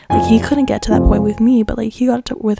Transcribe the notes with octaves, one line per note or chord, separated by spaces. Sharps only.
F1 F2 C3 F3 G#5
F1 F2 C3 F3